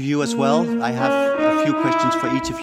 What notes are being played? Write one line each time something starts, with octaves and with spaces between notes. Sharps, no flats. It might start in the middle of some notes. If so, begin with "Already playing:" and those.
A#3
C#4
D#4
E4